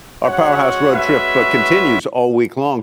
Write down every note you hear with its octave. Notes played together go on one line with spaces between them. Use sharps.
G#3 C#4 F#4 C#5 F#5
B4 E5